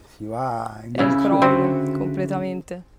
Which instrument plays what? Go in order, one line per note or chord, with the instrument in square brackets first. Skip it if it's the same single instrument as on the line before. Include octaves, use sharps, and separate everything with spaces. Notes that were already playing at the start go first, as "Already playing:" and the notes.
[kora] C#3 E4
[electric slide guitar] D3 F#4 E5 [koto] C4